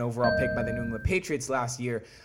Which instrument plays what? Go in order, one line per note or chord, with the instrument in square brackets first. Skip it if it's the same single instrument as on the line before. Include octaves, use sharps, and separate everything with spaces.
[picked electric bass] F#1 C2 A#3 [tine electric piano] D#5 [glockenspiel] G6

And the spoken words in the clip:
overall pick by the New England Patriots last year.